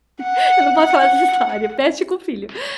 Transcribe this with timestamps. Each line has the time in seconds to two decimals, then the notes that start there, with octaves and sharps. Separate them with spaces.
0.22 F#5
0.78 F#5